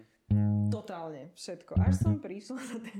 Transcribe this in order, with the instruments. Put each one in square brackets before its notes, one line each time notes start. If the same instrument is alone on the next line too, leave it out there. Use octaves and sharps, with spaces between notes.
[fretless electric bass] G#2
F#2
F#2
A#2
G#2